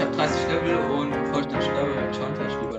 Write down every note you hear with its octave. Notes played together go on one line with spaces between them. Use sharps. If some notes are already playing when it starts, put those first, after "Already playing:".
Already playing: A#2 G3 C#4
F2 C3 G3 C4 F4
C3 D#3 A#3 F4 C5
D#3 A#3 C#4 G4
F2 C#3 F3 G#3 D#4
G#2 F3 G#3
C#3 G#3 C#4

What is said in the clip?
habe 30 Level und bevor ich dann sterbe, enchante ich lieber